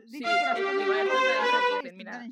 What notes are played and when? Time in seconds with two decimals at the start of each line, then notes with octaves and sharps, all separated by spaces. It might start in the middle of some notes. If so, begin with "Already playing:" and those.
0.25 F5
0.57 G4
1.10 C5
1.41 B4